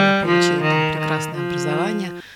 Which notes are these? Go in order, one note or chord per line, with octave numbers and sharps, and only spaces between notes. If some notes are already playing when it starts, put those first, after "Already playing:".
Already playing: G3
F3
D#3
D#3
F3